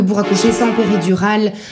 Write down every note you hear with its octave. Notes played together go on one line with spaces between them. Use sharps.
D4 F4 F#4 G#4 A4